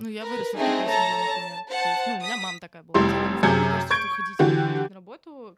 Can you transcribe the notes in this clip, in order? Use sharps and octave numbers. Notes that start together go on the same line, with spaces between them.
A#4 B4
A3 C4 D4 D#4 G#4
A4 C#5 A5 A#5
A5
C5 F#5 A5
D#6 B6
F1 G3 E4 G4 C6
F#2 C3 G#4 G6 G#6 C#7
C#6 G6 G#6 D7
D3 E3 F#4 G4